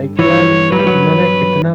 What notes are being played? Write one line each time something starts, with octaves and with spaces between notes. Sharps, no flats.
E3 C#5
F#3 B4
G3
F#3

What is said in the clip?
है कि यार, मैंने इतना